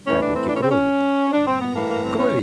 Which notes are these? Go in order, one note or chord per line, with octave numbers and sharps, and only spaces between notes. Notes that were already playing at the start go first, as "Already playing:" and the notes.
A2 E3 C#4
D4
C4
D4
C#4
C4
C#4
D4
C4
B3
A2 E3 A#3
A#3
C4
C#4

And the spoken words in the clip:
капельки крови. Крови